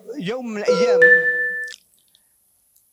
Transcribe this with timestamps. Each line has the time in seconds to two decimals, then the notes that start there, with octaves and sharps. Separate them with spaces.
0.68 B4
1.02 A6